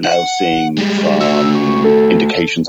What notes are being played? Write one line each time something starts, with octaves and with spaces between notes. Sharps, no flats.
F#5
G3 G#3
A3 F#4 E6
C#6
A4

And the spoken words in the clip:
now seeing from indications